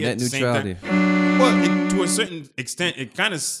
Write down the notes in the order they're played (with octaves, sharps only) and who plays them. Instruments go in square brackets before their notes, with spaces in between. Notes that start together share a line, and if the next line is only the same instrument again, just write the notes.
[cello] F#3 D4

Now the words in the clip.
Net at the same time. neutrality. Well, it to a certain extent, it kind of